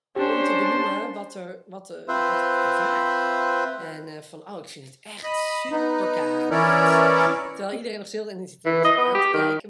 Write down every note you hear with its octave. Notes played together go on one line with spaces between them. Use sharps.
C#4 D4 G4 C5
C4 F4 B4 C5 E5
D#5 B5
B3 D#4
E3 C#4 E4 A#4 C#5 D5
E3
D#5
B3
G4
D#3